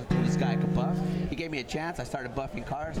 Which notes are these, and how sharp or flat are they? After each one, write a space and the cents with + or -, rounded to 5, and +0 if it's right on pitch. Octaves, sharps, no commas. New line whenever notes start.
D#3 -20 F#3 -45